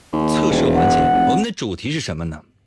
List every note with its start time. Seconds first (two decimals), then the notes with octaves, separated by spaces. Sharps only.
0.13 D#2
0.50 E1
0.76 F#5
1.13 F1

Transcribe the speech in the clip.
测试环节，我们的主题是什么呢？